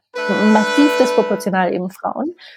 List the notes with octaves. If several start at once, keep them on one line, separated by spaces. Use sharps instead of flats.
A3 D4 B4